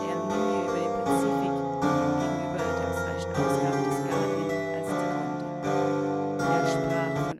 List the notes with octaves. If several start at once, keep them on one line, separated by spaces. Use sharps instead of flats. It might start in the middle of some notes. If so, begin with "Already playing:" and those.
Already playing: G2 E3 A3
G2 F3 A3
A#3
E2 C#3 F3 C#4
F2 D3 F3 D4
E4
F2 E3 A#4
A#4
D2 C#3 F3 G4
F4
G4
A4
G2 E3 C#5
E5
D2 D3 F3
G2 D3 F3
D2 C#3 E3 F5
E5
E5
D3 F3